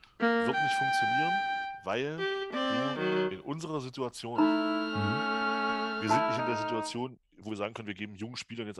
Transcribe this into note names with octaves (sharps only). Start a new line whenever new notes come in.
A#3
G5
G4
C4 D5
D#3 F#3
A3 D#4 E4 A#5 B5 F6
C#4
E4 F#4 A5
D#4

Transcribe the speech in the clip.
Wird nicht funktionieren, weil du in unserer Situation, Mhm. Wir sind nicht in der Situation, wo wir sagen können, wir geben jungen Spielern jetzt